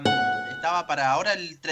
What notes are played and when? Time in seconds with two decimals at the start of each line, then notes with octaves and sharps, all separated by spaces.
0.05 F#5